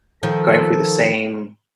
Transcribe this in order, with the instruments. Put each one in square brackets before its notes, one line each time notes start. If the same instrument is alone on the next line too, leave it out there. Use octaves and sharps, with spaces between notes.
[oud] D#3 F3 [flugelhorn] A4